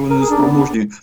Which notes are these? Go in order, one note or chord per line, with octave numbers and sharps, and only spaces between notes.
A#4
G#4
D4
B3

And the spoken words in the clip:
вони не спроможні